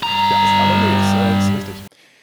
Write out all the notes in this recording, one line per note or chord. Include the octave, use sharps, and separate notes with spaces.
G2 A#5